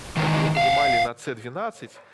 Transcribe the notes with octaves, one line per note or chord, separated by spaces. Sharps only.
D#3 E3 G#3 D#4
F5 F#5